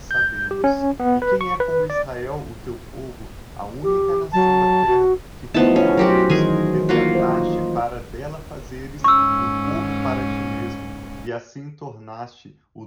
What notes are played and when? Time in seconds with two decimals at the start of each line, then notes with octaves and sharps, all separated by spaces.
0.11 G6
0.51 G4
0.64 C#4
1.00 B3
1.22 B4
1.41 C#6
1.60 B4
1.90 D5
3.83 G4
4.33 F#3 A5
4.86 F#4
5.54 F3 A3 B3 D#4 E4 A5
5.76 C#4
5.97 F#3 F#4 G4 A#4 C5
6.30 D#3 E3 D#4 G#4 A#4 G#5
6.89 A#3 F4 F#4
7.15 C5 D#5
9.04 G#2 C#4 C#6 E6